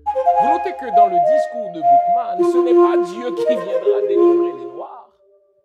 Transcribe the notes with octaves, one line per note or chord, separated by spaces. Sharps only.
G#5
C5
F5
G#5
F5
D#5
F5
F4
F4
F4
F4
A#4
D#5
C5
C5
G#4
G#4
F4